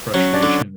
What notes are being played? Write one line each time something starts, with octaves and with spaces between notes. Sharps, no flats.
F#3 C#4 C#5
D4 D5
D3